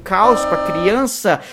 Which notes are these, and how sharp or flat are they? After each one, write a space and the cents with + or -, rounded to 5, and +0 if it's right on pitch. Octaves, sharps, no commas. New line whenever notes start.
C4 +15 D#4 +0 D5 +25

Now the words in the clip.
caos, com a criança